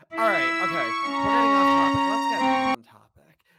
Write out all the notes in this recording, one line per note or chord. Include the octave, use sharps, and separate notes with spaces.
E4 E6
C#6
C#4 A#5
A#5
C4 C#6